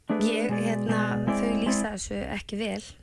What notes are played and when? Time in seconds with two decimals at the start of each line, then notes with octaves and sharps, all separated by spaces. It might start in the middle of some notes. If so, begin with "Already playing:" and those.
0.10 A3 D4 G#4 B4 D5
0.49 B2 G#3 D4 G#4 D5
0.88 B2 G#3 D4 G#4 D5
1.27 G#3 C4 E4 G#4 D5
1.66 G#3 C4 E4 G#4 D5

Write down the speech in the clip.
Ég, hérna, þau lýsa þessu ekki vel.